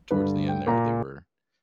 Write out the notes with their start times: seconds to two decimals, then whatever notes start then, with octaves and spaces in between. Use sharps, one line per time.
0.11 G2 D3 G3 B4
0.49 G5
0.67 A#2 A#3 A#5